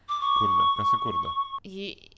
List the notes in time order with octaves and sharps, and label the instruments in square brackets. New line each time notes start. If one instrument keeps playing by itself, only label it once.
[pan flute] D6
C#6